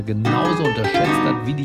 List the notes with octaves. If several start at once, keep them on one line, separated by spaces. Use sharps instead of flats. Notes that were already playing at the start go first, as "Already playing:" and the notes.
D3 G3 B3 D#4 F#4
G#4
A4
G4
F4
D3 G3 B3 D#4 F#4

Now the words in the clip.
genauso unterschätzt hat wie die